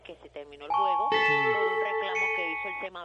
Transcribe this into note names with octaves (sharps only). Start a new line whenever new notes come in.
G#5 A5 C#6
A4 A#6 B6
C#7 D#7